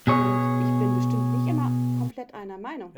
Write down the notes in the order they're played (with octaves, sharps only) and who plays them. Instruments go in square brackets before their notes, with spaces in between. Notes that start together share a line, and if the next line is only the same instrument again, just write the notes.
[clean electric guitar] B2 G#4 C#5